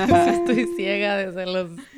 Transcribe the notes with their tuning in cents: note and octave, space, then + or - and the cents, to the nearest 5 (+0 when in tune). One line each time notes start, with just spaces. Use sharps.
F4 -20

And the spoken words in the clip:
Estoy ciega desde los